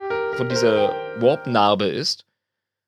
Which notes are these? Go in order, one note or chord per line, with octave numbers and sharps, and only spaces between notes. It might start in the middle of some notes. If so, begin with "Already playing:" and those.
Already playing: G4
A#4
A#4
C5
A#4
G5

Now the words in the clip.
von dieser Warp-Narbe ist,